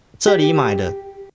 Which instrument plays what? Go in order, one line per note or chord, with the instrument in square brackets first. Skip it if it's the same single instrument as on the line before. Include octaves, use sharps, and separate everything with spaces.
[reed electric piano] G4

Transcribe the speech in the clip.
这里买的，